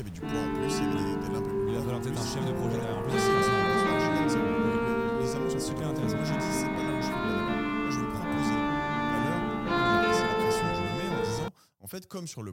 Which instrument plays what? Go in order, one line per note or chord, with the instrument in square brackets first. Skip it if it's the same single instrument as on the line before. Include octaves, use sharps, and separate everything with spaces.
[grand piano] D3 [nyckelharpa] A3
[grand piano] G3
[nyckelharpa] A3
[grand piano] D3
G2
G3
G3
A#2
A#2
C2
F3
A#3
C2
[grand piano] A3 [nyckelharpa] G4
[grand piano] A#1
A#1
[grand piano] A2 [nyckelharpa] D#4
[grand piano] D4
[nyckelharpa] A#3
[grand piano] A3
A3
C3
C3
[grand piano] C3 [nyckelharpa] C4
[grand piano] D#3
D#3
[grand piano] A3 [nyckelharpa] D#4
[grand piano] C2
C2
[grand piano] C2 [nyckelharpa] D#4
[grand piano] C2
[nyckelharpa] F4
[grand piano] A3
[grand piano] A3 [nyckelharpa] D4
[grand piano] A3
A3
[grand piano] D2 [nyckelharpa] D4
[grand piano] A3
D3
A#2
A#2
A3
[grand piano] A#1 [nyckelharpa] F4
[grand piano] A3
[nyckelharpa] A4
[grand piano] A#1
[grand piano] A#1 [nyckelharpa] A4
[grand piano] F3
F3
[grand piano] A2 [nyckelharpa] A#4